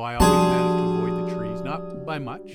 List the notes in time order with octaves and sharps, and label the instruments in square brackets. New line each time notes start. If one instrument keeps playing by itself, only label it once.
[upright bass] F3 [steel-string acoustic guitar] G3 [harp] D4 F#4 C6 [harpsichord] G#4 A5